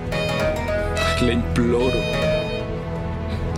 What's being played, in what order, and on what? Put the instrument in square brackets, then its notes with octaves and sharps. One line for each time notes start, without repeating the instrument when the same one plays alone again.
[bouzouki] C#3 [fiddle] D#5
[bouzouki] C#3
D#3
A#3
G#3
[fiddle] E5
D#5
[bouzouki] C#3
D#3